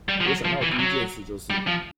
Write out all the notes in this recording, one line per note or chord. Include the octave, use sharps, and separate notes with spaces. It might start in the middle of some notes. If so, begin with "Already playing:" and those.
G3
F3
F#3
F3
E3
F#3
G3
F3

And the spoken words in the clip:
我想到第一件事就是